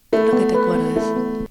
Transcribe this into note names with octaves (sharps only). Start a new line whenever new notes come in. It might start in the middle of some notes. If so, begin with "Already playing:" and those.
A3 E4
B3
B4
B3
A3 E4
B3